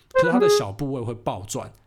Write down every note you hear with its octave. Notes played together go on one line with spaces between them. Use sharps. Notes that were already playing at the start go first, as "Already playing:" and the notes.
C5
B4
B3
G#4